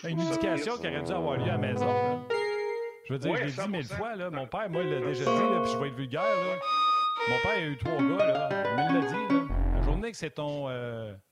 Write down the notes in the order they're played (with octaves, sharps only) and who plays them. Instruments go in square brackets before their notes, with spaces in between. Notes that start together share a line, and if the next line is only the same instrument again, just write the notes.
[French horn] E4
E2
[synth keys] G#2 B2
[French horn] B3
[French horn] G#4 [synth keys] A#4 C7
[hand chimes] F#4 C5
A#3 G#4 A#4 C5 F5 C#6
[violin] C#5
D#6
A#4
[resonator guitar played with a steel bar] F4
C#4
D#5
F5
G3
B4
F#5
C#4
G#4
B4
C#4
[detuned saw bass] F1